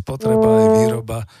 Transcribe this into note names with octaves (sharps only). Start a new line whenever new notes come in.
A3